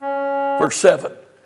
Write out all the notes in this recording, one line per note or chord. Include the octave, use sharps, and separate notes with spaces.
C#4